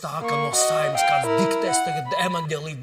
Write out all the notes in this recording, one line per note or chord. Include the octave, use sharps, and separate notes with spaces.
A#3 C#6
F#4 D#5
F5 G5
E4 A#4
F#5
B5